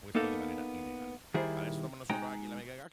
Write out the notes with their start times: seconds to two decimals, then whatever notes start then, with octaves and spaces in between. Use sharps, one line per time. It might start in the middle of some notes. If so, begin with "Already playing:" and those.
0.15 A#3 B3 D#4 A4 F5
1.34 D#3 G3 E4 G#4 C5
2.10 G#3 D#4 G5 A#5